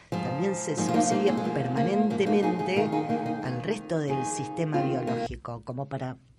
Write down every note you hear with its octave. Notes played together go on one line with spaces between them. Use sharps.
G#2 F3
G#2 F3 A#3 D#4
F4
A#3 D#4
A#3 D#4
G#3 C4
G#3
G#2 F3 A#3
A#3
G#2 F3 A#3
A#3 D#4
D#4 G#4
D#4 G#4
F2 D#3 F4 A#4
D#4 G#4
A#3 D#4
D#4 G#4
F2 D#3
F2 D#3 D#4 G#4
F2 D#3 C4 F4
A#3 D#4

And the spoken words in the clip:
también se subsidia permanentemente al resto del sistema biológico, como para